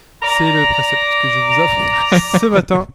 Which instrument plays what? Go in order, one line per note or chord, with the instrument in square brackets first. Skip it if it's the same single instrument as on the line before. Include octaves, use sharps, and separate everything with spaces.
[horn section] D5 A#5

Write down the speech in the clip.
C'est le précepte que je vous offre ce matin.